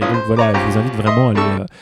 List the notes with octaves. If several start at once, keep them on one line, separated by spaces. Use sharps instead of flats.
A1 E3 F4 C#5 D#6
C5
C#5 A#5 D6
C2 C#4 F4 G4 C5 A#5
D#5 E5 C6 D#6
C3 G3 A3 A5 C#6 E6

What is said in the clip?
Et donc voilà, je vous invite vraiment à aller, euh,